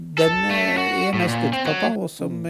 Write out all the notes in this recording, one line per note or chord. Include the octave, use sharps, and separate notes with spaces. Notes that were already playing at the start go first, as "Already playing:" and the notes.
A4
A3
F#4
A2
A#2
C4
F#3